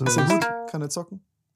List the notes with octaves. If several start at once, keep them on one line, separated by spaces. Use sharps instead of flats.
B4
G4
E4
A#3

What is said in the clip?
Ja, ist ja lustig. gut. Kann er zocken?